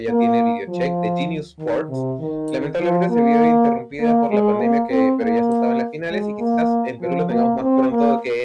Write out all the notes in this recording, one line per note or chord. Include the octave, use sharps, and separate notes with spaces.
A#3
F3
D#3
C3
D#3
F3
A#3
A#3
G#3
A#3
C4
A#3
G#3
A#3
F3
A#3
C4
A#3